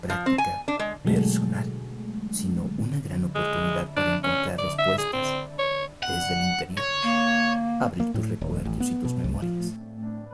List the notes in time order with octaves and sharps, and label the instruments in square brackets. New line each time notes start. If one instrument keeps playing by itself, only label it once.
[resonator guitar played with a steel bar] F3
C4
G#5
D4
G#3
[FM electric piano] B2 D3 F#3 G#3 A3
[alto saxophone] G#3
D4
C#4
D5
E5
G#4
C4
C#5
[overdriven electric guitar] F#5
C#5
[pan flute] A#3
[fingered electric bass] A#3
A2
D#1
A1
B3
B2
C2
F3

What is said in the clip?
práctica personal, sino una gran oportunidad para encontrar respuestas desde el interior, abrir tus recuerdos y tus memorias,